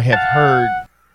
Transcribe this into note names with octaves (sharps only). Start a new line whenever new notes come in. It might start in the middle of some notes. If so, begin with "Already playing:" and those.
F5 F#5 A5